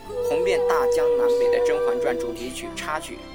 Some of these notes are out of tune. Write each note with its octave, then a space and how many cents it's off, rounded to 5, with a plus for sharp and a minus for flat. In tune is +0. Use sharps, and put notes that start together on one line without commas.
B4 -35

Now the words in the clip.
红遍大江南北的《甄嬛传》主题曲插曲，